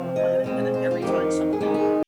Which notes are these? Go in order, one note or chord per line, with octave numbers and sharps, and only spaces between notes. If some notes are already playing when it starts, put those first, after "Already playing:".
Already playing: C3 F3 C4
D#5
B2 G#3 C4
C5
F4
F2 D#3 B3 D#4 G4
G#4
D#3 G#3 B3 D#4 G4
G#4